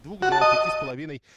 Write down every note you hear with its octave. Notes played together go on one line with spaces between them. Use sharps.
F#4
A5
D#5